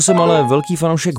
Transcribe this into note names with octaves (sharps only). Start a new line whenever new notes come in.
E5
C6
A4
G#5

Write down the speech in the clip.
jsem ale velký fanoušek